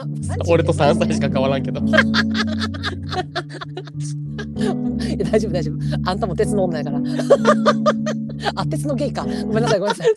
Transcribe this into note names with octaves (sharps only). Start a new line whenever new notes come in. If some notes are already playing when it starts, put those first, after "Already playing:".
Already playing: D3 A3
F#2
D3
F#2 F#3 A3
D3
G#3 B3
D3
F#2 A3 C#4
F#2
F#2
D2
D3
D3
D3
D3
D2
D3 G#3 B3
D2
D2
D3
D2
D2
D3 G#3 B3
D3
B3 D4
D3
D3 A3 C#4
D3
D3
D2
D3
D2
D2 G#3 B3
D3